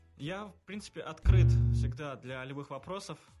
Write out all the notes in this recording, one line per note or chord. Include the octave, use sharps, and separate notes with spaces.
C#2 A#2